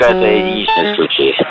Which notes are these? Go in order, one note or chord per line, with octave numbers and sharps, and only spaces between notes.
F#3
A5
G#3